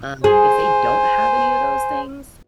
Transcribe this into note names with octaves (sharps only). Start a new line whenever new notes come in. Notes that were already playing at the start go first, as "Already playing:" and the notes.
G#4 C5 G#5